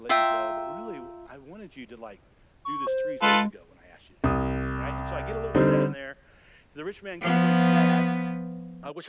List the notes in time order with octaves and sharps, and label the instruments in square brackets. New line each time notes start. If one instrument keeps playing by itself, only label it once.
[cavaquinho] F4 E5 G5 A#5
[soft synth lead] C#6
C5
[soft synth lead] G#3 [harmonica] F4 A4 B4
[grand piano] C2 D#6
D3 G3 C4 D#4
[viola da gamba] F3 B3